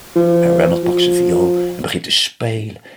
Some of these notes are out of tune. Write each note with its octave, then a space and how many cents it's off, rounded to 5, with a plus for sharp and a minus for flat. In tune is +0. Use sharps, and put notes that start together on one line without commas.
F3 -35
F3 +20